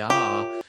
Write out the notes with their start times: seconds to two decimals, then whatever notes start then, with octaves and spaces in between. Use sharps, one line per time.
0.10 F4 G4 A#4 C#5 E5